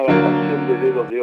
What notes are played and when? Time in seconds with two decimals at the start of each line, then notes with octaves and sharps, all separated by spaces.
0.08 D3 F#3 A#3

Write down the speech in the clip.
adaptación de Dedos de